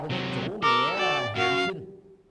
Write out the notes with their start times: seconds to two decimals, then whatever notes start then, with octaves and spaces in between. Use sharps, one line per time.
0.10 C3 F#3
0.62 A4 A#4 D6
0.98 F#4 D5
1.37 F#2 F#4 F5